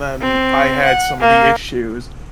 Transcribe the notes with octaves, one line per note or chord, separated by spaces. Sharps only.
C4
F#5
A#3